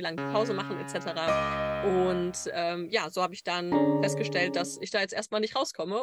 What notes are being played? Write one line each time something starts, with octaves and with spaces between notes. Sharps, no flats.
C#3
C#2 D#5 D6
D3 C#4 G#4 D5 A#5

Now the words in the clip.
lange die Pause machen etc. Und ähm, ja, so habe ich dann festgestellt, dass ich da jetzt erstmal nicht rauskomme